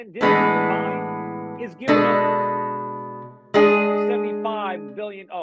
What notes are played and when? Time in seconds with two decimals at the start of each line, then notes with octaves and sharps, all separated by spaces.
0.21 A2 E3 G#3 B3 D4
1.88 B2 G#3 D4 A4
3.54 G#3 D4 G#4